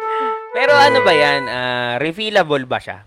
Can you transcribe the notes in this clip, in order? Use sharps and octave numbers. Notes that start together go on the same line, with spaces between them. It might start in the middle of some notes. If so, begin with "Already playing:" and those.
Already playing: A4
B4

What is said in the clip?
Pero Yun. ano ba yan? Ah, refillable ba siya?